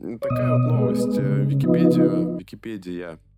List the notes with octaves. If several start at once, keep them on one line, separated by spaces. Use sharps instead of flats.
C#5
B2 D#5
G#3 B3
C#3
F3 B3 D#4